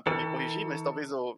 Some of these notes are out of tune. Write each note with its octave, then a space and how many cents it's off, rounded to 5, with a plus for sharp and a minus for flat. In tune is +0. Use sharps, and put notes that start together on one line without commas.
E3 -45 A4 +30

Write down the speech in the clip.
pra me corrigir, mas talvez eu,